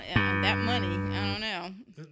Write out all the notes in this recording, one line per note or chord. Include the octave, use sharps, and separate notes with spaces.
G2